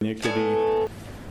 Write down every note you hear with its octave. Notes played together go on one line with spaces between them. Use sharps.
A2 A3 B3 G#5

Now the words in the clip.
Niekedy